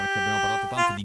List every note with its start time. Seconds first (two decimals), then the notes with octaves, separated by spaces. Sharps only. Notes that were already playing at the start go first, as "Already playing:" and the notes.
Already playing: G4
0.77 F4